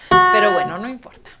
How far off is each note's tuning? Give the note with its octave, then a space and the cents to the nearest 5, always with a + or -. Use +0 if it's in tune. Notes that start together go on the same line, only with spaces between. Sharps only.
F#4 -25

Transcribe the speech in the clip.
Pero bueno, no importa.